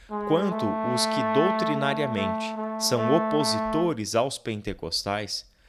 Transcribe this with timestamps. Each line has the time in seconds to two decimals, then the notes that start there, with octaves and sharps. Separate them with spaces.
0.11 G#3
0.51 A3
1.74 A3
2.16 A3
2.57 A3
2.97 A3
3.38 A3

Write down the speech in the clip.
quanto os que doutrinariamente são opositores aos pentecostais,